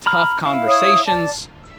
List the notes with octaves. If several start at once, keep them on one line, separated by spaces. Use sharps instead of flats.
A#5 B5 F6
E4 F5
C#5 D#6
D5 A5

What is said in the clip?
tough conversations,